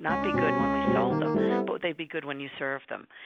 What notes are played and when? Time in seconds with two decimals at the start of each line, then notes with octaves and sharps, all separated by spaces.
0.09 C#2 C#4
0.22 D4
0.34 B2 G3 C4 C#4
0.59 C#2
0.84 B2 G3 C4
1.09 D#3 A#3
1.23 A#3
1.34 G3 A3 C4 E4 A4
1.48 B3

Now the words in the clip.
not be good when we sold them, but they'd be good when you served them.